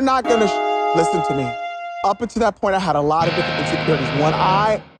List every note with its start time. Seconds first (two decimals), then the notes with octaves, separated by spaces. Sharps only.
0.24 D#4 F#4 G#4 E5 F5
3.21 D#2 C4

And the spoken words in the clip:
not going to, sh- listen to me. Up until that point, I had a lot of different insecurities. When I